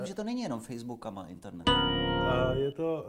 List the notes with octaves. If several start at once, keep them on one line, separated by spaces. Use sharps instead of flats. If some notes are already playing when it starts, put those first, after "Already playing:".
D1 A#1 F3 B3 C#4 A#4 F#7